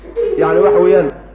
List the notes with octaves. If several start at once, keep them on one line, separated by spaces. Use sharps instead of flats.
A#4
G#4
F#4
G#4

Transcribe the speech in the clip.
Yacni waxa weeyaan